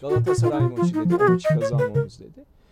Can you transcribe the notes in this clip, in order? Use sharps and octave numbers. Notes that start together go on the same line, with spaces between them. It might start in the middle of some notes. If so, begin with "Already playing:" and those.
F#4
A#2
F#4
A#2
F4
D#4
B2 F4
F4
F3
D#4
F3
F4
G#4
F3 F#4
D#5
D#3
C#5
C#3
B4
C#3 A#4